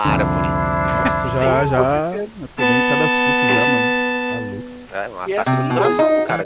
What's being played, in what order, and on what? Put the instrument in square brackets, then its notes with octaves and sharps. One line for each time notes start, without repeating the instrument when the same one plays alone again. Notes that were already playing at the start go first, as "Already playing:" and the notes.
[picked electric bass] C2 F2 D3 [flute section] D4 E4 C5
[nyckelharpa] B3 A5
[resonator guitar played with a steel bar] C3
B2
G#4
D#4
E3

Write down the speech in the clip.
árvore? Nossa, Sim, já, com já. Eu tomei cada susto já, mano. Tá louco. É um E é ataque assim do coração, hoje, o- cara.